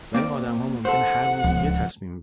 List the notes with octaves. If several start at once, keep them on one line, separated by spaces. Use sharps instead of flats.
A#3 C4 D5
A4 C5 F#5
D1 C#2 F3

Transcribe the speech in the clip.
و این آدم ها ممکنه هر روزی یه تصمیم